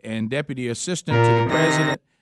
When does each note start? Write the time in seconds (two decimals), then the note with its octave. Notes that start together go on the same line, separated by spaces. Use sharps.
1.11 A#2 A#4
1.50 C3 D#3 A#6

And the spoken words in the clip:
And Deputy Assistant to the President